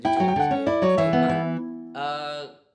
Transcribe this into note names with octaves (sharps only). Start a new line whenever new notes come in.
E4 G5
G5
F#3
G5
D3 F#5
C#4
E4 D5
F#3 C#5
E3 E5
B3
E3